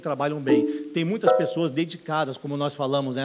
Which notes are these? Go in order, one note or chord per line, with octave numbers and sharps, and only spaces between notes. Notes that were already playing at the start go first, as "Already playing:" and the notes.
D4 D#4 A4
B4 C5 D#5 F#5 E6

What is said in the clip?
trabalham bem, tem muitas pessoas dedicadas, como nós falamos, né?